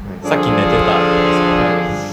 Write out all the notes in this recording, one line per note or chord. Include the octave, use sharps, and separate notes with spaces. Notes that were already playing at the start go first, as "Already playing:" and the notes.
D3 F3 G3 D4 G#4 A4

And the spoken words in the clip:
さっき寝てたじゃないですかうん俺、うん